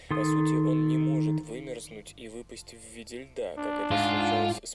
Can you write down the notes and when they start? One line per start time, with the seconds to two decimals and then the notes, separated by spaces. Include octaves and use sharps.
0.11 D#3 A4 C6 D#6
3.58 D4
3.91 G#2 F4